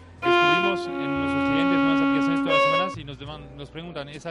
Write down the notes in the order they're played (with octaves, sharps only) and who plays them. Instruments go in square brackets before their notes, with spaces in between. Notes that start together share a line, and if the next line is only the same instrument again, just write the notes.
[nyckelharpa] F4
C#4
C#5